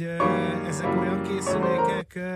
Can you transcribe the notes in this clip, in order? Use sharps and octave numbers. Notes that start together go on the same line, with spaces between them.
F#2 D#3 G3 A#3 C#5 C#6
F#2 C#3 E3 G3 A#3
E2 C#3 F#3 A3 C#5 C#6
C5 C6
A#4 A#5